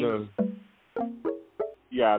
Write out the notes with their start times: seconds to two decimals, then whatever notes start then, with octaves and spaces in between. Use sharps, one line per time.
0.10 E6 F6
0.39 G3 A3 B4
0.96 A#3 C4 A#4
1.25 E4 G#4 A#4 C#5
1.60 G#4 A4 D5 E5